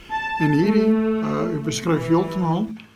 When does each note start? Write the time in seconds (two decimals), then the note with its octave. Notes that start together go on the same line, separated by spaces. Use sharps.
0.10 A5
0.61 A3
1.91 E3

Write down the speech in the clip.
En hierdie uh ek beskryf heeltemal